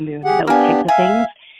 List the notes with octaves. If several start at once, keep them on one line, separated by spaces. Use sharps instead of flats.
G4 G#4 F#5
A#3 B3 D4 G4 G#5
E5 F5 G#5